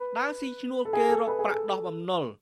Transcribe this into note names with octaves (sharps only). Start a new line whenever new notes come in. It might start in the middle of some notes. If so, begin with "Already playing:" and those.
Already playing: B4
A4
G#4
A4
B4
G#4
A4